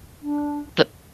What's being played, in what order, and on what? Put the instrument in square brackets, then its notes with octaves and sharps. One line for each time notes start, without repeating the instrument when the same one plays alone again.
[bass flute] D4